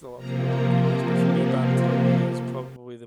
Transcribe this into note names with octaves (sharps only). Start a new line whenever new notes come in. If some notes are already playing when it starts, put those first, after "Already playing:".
C3 F3 A#3 A#5
A#5
A#5
A5
F#5
C5
A4